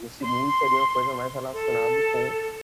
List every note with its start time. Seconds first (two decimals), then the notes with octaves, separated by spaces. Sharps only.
0.23 C6
1.53 A4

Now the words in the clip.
No segundo, seria uma coisa mais relacionada com